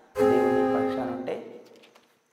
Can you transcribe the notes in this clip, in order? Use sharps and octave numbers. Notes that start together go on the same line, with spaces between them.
C4 G#4